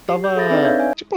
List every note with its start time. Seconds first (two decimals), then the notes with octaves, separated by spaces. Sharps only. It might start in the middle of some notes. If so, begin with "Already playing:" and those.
0.09 G4
0.24 G6
0.36 G#4 A4 E5 B5 A6 A#6
0.50 C4 D4 D#4 B4 D5 E5
0.65 C#5 D5 F5 G6 G#6
0.80 G#5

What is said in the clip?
tava. Tipo,